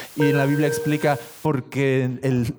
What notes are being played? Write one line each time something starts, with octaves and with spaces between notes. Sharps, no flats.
A#4 G6